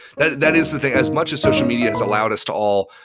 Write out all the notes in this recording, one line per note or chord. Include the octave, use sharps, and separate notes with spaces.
C#4 C#5
D#2 C#3 F#3 A#3 D#4 D#5
G#2 D#3 A#3
G#2 D#3 A#3 D#4 D#5
C#4 C#5
E4 E5
A#2 A#3 B4 B5